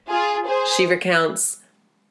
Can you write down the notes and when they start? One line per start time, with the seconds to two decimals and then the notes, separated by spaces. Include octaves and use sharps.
0.10 F4 G#4
0.47 G#4 C5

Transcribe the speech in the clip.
She recounts,